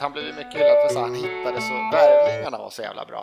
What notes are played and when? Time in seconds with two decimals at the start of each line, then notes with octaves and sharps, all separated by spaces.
0.21 B3
0.55 D4 A4 D5
0.89 B2
1.23 F#3 A3
1.57 A3
1.92 D4 A4
2.26 A2